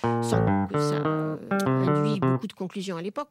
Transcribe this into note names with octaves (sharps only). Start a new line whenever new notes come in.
A#2
A1
G2
D3
D#3
G3
C3
D3
C3